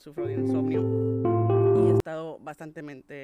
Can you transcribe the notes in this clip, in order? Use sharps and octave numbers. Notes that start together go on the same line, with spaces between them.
F4
A2 G4
C4
C4
A2 A4
A2 F4
G4
A2